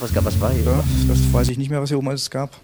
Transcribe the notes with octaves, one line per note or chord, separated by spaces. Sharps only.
F1 F#2 A2
D#2
C2 C3